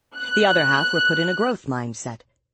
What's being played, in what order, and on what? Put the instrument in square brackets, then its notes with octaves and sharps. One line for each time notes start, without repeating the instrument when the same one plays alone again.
[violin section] F#6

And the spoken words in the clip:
The other half were put in a growth mindset.